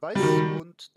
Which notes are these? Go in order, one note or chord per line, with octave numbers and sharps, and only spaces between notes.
D#3 F#3 G3